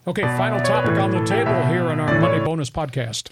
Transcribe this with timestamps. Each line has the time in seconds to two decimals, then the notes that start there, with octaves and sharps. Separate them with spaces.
0.23 B2 D5
0.38 E5
0.54 D5
0.64 C#5
0.74 B4
0.84 A2 E3
1.15 A4
1.31 G4
1.46 B2 E5
2.08 A2 D5
2.11 E3
2.23 C#5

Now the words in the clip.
Okay, final topic on the table here on our Monday bonus podcast.